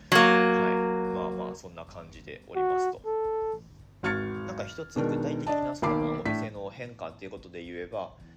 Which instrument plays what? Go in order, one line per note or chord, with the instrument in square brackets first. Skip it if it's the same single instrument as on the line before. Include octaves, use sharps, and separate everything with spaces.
[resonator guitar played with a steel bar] F#3 A#3
[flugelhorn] F#4
A4
[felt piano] G#1 F#4 F6 G#6 A6 C#7
B2 D#3 G#3 D4 D#4 A#4
D4 D5 D#5 A5
B1 D#3 A#3 B5 D6 C7
A2 D4 B6